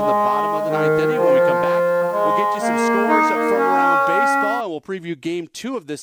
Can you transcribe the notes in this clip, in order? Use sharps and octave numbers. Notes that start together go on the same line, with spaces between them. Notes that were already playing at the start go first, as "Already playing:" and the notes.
Already playing: G#3
D#3
F3
G#3
A#3
D#4
A#3
C#4